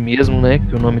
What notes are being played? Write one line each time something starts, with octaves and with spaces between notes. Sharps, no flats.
F1 G2
G#2 D3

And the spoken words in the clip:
mesmo, né? Que o nome